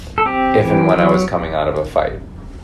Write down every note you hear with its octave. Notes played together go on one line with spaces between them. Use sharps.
A4
C4 G4
E3
F#3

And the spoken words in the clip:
if and when I was coming out of a fight.